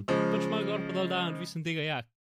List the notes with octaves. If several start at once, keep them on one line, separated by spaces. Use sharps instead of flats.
C#3 F3 G#3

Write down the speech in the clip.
-huh. pač malo gor pa dol dajo, odvisen tega, ja,